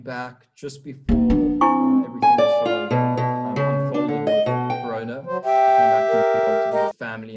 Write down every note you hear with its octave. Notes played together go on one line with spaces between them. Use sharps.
A#3 D#4
F3 B3 D4
C4 E4 G#5 C#6
G#5
D5
F4
B2
B2
C#3
D4
D3
D#5
B2
G5
F#3 C5
G4 E5 G5
A#4
G#3 G4 A#4 D#5